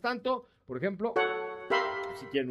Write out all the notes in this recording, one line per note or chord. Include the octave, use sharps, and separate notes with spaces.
F#4 A4 C#5 F#5
G4 A#4 E5 F5 B5 C6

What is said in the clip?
tanto, por ejemplo, si quieren